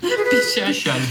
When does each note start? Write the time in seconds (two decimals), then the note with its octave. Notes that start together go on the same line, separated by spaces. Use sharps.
0.03 F4
0.10 B4
0.17 G#4
0.25 B4